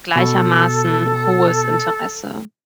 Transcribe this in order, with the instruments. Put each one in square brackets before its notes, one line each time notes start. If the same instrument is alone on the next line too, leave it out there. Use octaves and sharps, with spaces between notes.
[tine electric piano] B2 [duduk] A4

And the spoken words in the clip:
gleichermaßen hohes Interesse.